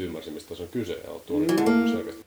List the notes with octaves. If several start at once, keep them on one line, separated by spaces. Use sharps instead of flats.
E3
D3
A#3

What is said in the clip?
ymmärsivät, mistä se on kyse, ja tuli, mm. tuli selkeästi